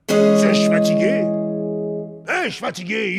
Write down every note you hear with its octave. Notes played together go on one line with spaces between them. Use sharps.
E3 G#3 C#4 G#4 D#5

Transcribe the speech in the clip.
C'est un cheval fatigué. Un cheval fatigué,